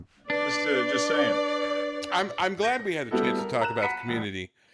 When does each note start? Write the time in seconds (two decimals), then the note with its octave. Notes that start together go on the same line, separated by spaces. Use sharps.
0.30 D4 B4 D5
2.63 G6 A#6
3.11 G3 A3 B3 E4 F#4 A4
3.39 A#4
3.61 A#5 F#6 E7
3.82 F#5 A#5 B5 B6 C#7 D#7
4.08 E1